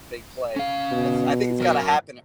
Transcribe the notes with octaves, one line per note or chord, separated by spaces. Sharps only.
C#4 F5
B2
F#3 A#4